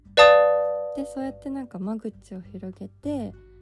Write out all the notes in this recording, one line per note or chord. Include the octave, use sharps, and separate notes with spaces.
B4 D5 F5 A5 D#6 A6